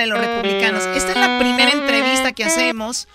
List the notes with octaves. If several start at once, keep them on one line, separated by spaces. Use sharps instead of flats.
A#3
G3
F#3
B3
B3
D4
C#4
C4
E4